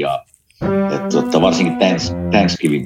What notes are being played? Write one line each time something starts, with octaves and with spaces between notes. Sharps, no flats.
G3
B3
F2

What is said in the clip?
ja ja tota, varsinkin Thanksgiving